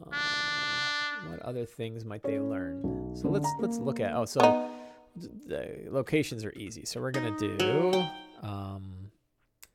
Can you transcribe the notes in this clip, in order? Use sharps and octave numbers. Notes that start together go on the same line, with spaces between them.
D4
C#4
B1
D3
A#5
A#3
B3 D#4
D#4
F#3
G5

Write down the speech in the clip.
what other things might they learn? So let's let's look at. Oh, so the locations are easy. So we're gonna do um,